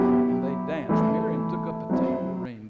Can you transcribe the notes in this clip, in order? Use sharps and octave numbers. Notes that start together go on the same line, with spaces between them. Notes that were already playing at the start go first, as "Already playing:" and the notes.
Already playing: F#3 B3 E4 G4
E3 A3 E4
F#3 C4 E4